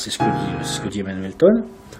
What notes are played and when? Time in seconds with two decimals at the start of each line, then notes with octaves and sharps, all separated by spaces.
0.20 C#2 C3 D#3 A#3 G#5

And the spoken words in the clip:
C'est ce que dit, dit Emmanuel Ton.